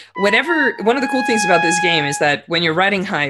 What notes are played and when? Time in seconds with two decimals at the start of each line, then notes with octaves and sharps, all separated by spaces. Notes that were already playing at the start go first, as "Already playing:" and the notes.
0.16 B5
0.47 A#5
0.78 G#5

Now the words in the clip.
Whenever one of the cool things about this game is that when you're riding high,